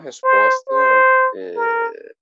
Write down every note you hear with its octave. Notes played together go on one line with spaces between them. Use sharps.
C5
C5
A#4